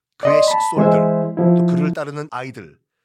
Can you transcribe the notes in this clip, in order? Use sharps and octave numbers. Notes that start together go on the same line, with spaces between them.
D5 D#5 C6
A5 B5
E3 G#3 E4 C5 E5
F3 E4